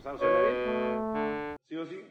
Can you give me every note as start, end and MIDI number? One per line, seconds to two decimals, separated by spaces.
0.21 0.97 47
0.21 0.49 73
0.66 1.38 57
1.14 1.54 50